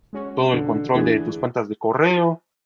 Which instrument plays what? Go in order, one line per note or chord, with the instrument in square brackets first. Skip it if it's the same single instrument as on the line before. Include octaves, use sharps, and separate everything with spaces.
[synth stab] G#3 C#4 F#4
[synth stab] B2 [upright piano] D3
[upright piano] E3 [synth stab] A3 D4 G#4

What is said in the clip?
todo el control de tus cuentas de correo,